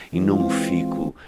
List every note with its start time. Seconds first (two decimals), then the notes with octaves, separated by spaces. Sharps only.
0.13 E3
0.22 G#3
0.31 F4
0.40 C4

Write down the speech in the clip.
E não fico.